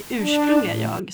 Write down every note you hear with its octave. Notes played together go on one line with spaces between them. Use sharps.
D4
A2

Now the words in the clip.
ursprungliga jag.